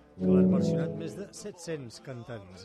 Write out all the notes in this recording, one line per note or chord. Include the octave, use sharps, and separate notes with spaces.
F#2 D3 F#3
G#2 E3